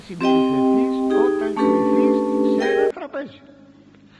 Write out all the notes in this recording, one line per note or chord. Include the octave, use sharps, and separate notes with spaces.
C4 G4 D#5 G5
D#4 G4 G#4 G5
A3 C#4 D4 G4 A4 B4
G4 G#4 A#4 D#5 G5